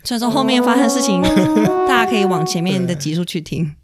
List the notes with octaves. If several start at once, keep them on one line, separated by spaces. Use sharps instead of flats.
A3
B3
C#4
D#4
F#4
F#4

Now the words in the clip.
所以说后面发生事情，大家可以往前面的集数去听。